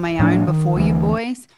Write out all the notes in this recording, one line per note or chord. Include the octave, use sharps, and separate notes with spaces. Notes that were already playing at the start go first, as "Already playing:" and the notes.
A2 F3 D4
D#3
D2 E3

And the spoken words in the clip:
my own before you boys?